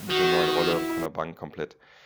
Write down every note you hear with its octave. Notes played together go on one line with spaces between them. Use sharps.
D#3 F#4
E4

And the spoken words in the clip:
mit der neuen Rolle von der Bank komplett.